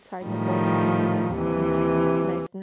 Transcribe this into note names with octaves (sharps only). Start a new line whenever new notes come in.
A2 D#3 F3 G3
D#2 C3 E3